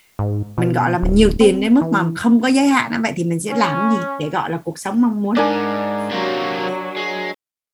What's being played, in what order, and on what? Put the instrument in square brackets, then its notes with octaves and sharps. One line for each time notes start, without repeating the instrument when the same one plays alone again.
[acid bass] G#2
B2
D1
C4
E3
[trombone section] C#4
[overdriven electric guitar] G#2 [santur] D4 A#4 G#5
[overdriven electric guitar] C3 A#3 [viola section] F#3
[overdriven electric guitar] G#3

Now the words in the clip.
mình, gọi là, mình nhiều tiền đến mức mà không có giới hạn vậy thì mình sẽ làm gì để, gọi là, cuộc sống mong muốn?